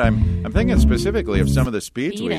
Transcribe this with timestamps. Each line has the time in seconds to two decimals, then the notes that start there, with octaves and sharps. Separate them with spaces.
0.03 A2
0.21 F2
0.56 F#3 B3
0.75 C#2 A3
0.93 F4
1.34 C#2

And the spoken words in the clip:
I'm I'm thinking specifically of some of the speeds Speeding.